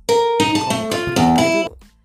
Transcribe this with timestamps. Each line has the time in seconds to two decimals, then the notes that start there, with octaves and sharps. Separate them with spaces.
0.09 A#4
0.40 D#4
0.55 A5
0.70 A3
0.91 F4
1.16 E2
1.38 E4